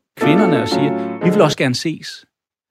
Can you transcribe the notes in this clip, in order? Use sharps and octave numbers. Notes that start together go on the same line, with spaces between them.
B2 A3 D4 F4 A4
A4
A4
A2 F#3 C#4 F4
D3 F3 G#3